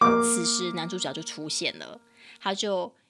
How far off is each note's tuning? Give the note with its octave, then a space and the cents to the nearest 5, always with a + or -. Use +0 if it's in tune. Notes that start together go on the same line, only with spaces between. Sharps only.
A#3 +0 D6 +0